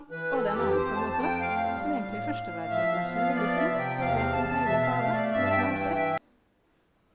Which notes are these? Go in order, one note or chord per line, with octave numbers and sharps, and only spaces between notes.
E3 B4
A4
F2
G4
F2 C5
A5
F2
G5
A2 F5
G3
A2
A2
F3 E5
F5
B3
F5
F3 D5
E5
C3
G5
E2 F5
F5
E2 A5
A5
B2 E5
F5
A3 F5
D5
G2 E5
A5
G5
E3
G5
E5